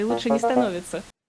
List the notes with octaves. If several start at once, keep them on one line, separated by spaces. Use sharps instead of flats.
A#2
C#3
A#3
B2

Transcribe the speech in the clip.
и лучше не становится.